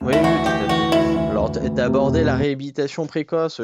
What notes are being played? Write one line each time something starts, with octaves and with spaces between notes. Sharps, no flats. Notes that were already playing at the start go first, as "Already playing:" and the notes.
D2
E4
E3 F#4
E3 G4
E3 F#4
D2 E4
E3
D2
D2
C3
E1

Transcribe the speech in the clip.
Oui, oui, tout à fait. Alors, tu as abordé la réhabilitation précoce.